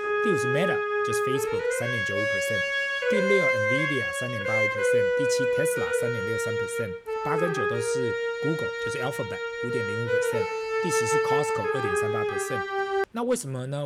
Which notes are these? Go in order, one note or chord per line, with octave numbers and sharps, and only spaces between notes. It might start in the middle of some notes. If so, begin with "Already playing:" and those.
Already playing: G#4
A4
A#4
B4
C5
C#5
C#5
B4
C5
C#5
B4
C5
C5
B4
A#4
B4
A#4
A4
G#4
G4
G#4
A#4
A#4
B4
A#4
A4
G#4
G4
G#4
G4